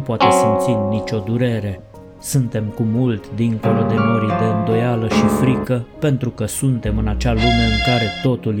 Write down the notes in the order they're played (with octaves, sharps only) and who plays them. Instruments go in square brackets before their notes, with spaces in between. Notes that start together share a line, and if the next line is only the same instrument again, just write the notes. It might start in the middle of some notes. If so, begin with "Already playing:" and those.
[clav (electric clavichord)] F#3 C4 C#4
[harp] A#2 C#3 G3
B5 C#6 D6 F6
E3 F3 A5
F#4
D2 G#2
[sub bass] B1
[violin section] F5 G#6